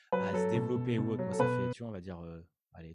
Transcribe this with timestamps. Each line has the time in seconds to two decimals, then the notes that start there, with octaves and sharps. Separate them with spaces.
0.12 F#3 B4
0.33 F#3 A4
0.55 B2
0.76 B2
0.98 B2
1.19 F#3
1.32 A4
1.39 B2 B4